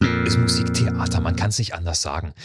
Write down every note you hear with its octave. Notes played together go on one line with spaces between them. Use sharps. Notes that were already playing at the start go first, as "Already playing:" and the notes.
F2 A#2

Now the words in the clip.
ist Musiktheater, man kann es nicht anders sagen.